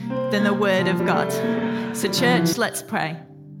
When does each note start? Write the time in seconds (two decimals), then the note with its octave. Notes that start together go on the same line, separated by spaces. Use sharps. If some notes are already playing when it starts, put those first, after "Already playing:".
Already playing: A#3
0.10 C4
0.40 A#3
0.79 F3
1.00 G3
1.14 A3
1.29 A3
1.43 A#3
1.58 A#3
2.03 G3
2.17 F3
2.32 E3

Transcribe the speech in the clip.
than the Word of God. So, church, let's pray.